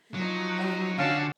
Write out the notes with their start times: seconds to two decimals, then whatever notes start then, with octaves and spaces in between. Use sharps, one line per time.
0.14 F3 F#3 D#4
0.98 D3 C#4 F#4 F5 A5